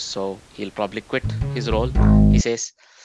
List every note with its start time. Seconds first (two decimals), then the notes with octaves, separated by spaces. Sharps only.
1.24 A2 D#3
1.41 C#3
1.70 B1 C#3
1.95 G#1